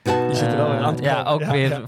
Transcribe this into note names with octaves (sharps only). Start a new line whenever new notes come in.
B2 D#4 F#4 C5 A5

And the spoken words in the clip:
Die zit er wel weer Eh, aan te Ja, ook weer ja.